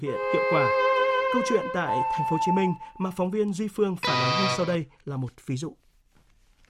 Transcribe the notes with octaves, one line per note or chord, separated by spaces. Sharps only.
G#4 C5
A5
B4 D#5